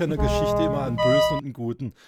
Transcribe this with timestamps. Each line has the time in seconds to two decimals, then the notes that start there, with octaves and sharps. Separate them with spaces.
0.18 B1 E3 G#3
0.99 D#5 B5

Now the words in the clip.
ja eine Geschichte immer einen Bösen und einen Guten.